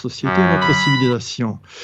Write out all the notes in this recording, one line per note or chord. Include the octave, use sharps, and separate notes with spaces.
F#2
B5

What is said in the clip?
société, notre civilisation.